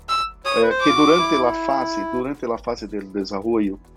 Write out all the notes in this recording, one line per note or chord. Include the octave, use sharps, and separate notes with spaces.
E6
C#5 D#6
B4
C5
D6
F4
F#4
E4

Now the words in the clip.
eh, que durante a fase, durante a fase do desenvolvimento,